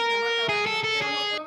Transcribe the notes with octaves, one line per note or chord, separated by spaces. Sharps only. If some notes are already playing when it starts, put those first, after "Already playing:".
Already playing: A#4
G#4
A4
A4
G#4